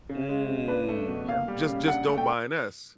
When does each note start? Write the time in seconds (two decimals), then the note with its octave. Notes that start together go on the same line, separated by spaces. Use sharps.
0.09 C#3
0.29 G#3
0.49 C#3
0.68 D4 B4
0.89 A3
1.08 B2
1.28 A#3 F5
1.48 G3
1.68 C#3
1.88 D4 F#5
2.08 A3
2.18 G5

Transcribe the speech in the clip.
Mm. Yeah. Just just don't buy an S.